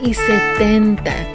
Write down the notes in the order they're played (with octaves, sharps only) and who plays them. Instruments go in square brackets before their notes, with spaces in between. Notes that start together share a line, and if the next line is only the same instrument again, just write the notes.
[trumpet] A4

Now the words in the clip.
y 70